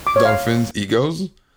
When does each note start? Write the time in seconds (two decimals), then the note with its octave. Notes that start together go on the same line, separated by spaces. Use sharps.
0.07 D6
0.16 C#5
0.25 F5